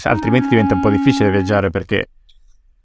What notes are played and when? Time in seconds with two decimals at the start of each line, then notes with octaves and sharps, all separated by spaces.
0.08 D#4
0.22 C#4
0.37 C#4